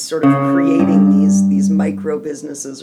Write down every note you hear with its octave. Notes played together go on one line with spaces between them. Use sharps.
C#3
G2